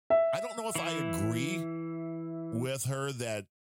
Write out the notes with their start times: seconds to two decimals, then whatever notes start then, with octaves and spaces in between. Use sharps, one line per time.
0.10 E5
0.75 E3 E4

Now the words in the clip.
I don't know if I agree with her that